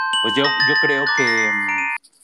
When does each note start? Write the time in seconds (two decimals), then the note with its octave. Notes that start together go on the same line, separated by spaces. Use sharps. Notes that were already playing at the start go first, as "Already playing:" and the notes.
Already playing: A5 C6 G6
0.13 F#7
0.45 A5 D#6 G6 A#6
0.60 A6
0.76 A6
1.06 A#5 D6 F#6 A6
1.18 C7
1.27 A#6
1.38 C7
1.68 A#5 F#6 D7
1.78 D#7